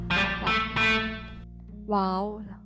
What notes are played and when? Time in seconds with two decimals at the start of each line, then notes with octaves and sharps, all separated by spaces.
0.11 F3
0.16 G3
0.47 A3
0.77 A3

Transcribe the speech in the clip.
แบบว้าว